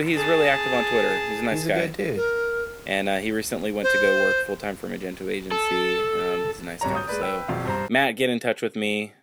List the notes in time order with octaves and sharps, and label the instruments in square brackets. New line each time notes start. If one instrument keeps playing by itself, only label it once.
[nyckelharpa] G#4 A5
[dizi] A#4
C5
[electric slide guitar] A4
[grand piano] D1 G2 C#5 A#5
D#6 G6
G#3 B4 D5
B4 G5 E6
E1 F2 F5
G2 C5 A#5